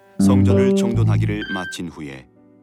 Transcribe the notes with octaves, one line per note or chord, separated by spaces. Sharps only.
G2
G3
A1
G6